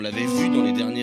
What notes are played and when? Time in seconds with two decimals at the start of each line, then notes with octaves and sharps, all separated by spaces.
0.11 B3 C4
0.37 D4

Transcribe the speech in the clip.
l'avait vu dans les derniers